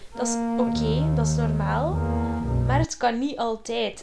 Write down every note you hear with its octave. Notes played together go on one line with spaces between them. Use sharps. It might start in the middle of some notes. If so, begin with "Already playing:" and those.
A#3
D#2
E2 A#3
B1 F#2